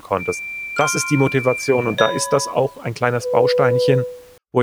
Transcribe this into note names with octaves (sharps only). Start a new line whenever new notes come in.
D7
C6 F6
C#5 B5
B4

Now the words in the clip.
konntest. Das ist die Motivation und da ist das auch ein kleines Bausteinchen, wo